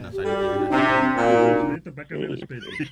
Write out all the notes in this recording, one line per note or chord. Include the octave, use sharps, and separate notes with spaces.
G4
G3 A4
F#4
G4
F#4
D4
D#4
C3 D4
D#4
D4
C4
A#2
F#4
D#4
D4